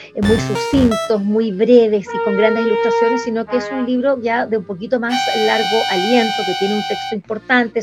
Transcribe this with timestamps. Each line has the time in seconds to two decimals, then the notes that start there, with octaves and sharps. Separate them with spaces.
0.23 A1 F#2 A6
0.38 C3
0.55 A#4
0.73 C#2 F#2
0.91 E5
2.08 A#4
3.48 G#3
5.10 F#5 G5